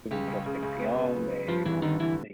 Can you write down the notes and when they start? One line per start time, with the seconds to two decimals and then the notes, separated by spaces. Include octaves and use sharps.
0.11 C#2 G3 G4
0.28 C#3
0.46 C#3
0.63 C#2
0.79 B3
0.96 B3
1.14 F#3
1.31 B3
1.48 G2 F3 F4
1.66 G#1 E3 E4
1.82 D3 D#3 D#4
2.00 E3 E4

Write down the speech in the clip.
introspección, de, de